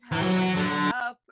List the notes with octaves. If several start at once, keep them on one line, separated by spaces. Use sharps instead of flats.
E3
F#3
D3